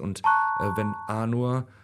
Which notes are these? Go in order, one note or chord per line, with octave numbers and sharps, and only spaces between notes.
A5 A#5 C#6 F#6